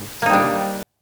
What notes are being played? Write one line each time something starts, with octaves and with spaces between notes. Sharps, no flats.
G3 A#3 D4 D#4